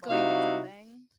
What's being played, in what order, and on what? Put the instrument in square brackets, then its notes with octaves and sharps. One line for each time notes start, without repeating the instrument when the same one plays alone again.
[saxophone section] C3 D#4 E4 F#4 F5